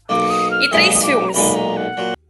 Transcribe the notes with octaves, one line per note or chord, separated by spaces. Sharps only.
B1 B2 A#3 D6
D#6
F6
B1 A#2 G#3 B3 D#4 D#6
D#6
D6
A#5
B1 A#2 G#3 B3 D#4 B5
A#5
F#5
A#2 F#3